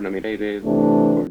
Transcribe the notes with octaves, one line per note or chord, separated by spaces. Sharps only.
C3 E3 A3 D4